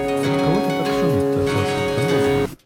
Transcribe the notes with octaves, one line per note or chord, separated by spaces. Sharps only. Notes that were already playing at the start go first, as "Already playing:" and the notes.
Already playing: C#3 B3 D#4 F#4 G#4 C#5
D#5
D#3 F#3 C#4 F#5
G#5
G#5
F#5
C#3 G#3 C#4 G#5
G#2 F#3 C#4 F#5
D#5
C#5
F#5
G#5
F#5
C#3 B3 D#4 F#5
C#5